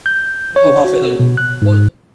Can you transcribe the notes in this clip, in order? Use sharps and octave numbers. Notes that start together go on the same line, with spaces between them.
G6
C#5
F#4
B2
F#6
G#2